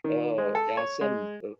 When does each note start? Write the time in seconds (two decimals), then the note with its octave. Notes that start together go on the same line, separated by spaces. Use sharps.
0.04 D#3
0.38 G#3
0.55 A4
0.77 C#5
1.01 G#3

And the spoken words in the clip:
Uh, já jsem uh,